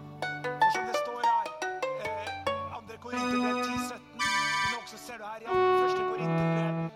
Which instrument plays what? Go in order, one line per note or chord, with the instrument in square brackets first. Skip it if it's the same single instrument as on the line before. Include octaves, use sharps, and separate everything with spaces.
[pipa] F#5
B3
A5
F#4
D5
A#5
D#5
F#4
C5
A4
G5
C#5
[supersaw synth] B3 D#6
B5 D6 G6 A6 C#7
[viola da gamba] F#4
E3